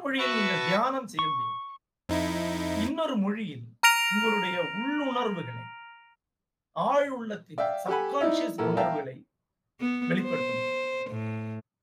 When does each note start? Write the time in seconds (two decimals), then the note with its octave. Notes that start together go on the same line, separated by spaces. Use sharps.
0.19 F#4 B4 E5 A5 C#6
1.19 C#6
2.09 F2 D#4 E4
3.83 A#5 F6 A#6 D7 F7
7.58 D5 E5 F5 G5
7.88 G4 A4 F#5 G#5 B5
8.21 D#4 E4 D5 E5
8.58 A#1 E4 A4 A#4
8.77 E5 F5 G5 A5 A#5
9.80 B3
10.23 C5
11.11 A2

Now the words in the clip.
மொழியில் நீங்கள் தியானம் செய்ய முடியாது. இன்னொரு மொழியில் உங்களுடைய உள்ளுணர்வுகளை ஆழ் உள்ளத்தின் சப்கான்சியஸ் உணர்வுகளை வெளிப்படுத்த முடியாது.